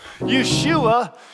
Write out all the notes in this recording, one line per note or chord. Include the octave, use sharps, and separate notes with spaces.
B2 F#3 C4 D#4 F#4
C2 C3 D#3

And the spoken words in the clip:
Yeshua,